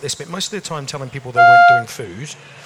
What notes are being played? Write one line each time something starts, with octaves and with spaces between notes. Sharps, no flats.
F5